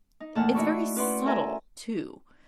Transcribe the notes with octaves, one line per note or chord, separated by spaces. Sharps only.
D#4
E2 A#2 A3 F#5 A5 F6
D#4 E4 F#4 D5 B5 C#6
C#4 B4 C#5 D5 F#5 C6
E4 A4 A#4 E5 G#5 A#5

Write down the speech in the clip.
it's very subtle too.